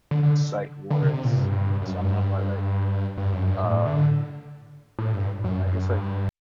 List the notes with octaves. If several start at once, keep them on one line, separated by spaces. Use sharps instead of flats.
D3
D3
D3
C3
C3
A#2
G2
F#2
G2
G2
F#2
G2
A2
D3
A2
G2
F#2
F#2
G2